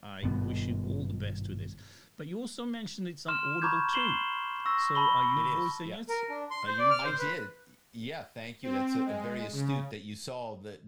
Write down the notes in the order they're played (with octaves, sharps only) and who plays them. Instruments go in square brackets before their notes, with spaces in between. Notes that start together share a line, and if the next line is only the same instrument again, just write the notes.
[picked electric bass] G#1 G2 B2 B3
[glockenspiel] C6 F6 E7
A#5 B5 C#6 D6 G6 G#6
C6 C7 E7 F#7 G7
C#6 E6 A#6
A5 B5 G7
[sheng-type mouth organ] A#4
D4
C6
C5
D5
F6
C5
B4
[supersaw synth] C4
G#3
C#3